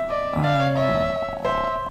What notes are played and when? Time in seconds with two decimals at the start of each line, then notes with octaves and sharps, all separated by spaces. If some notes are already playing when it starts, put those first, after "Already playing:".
Already playing: E5
0.10 D5 D#5
0.43 D5 F5
0.60 C#5
0.77 C#5 E5
1.44 C5 E5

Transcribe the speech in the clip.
あの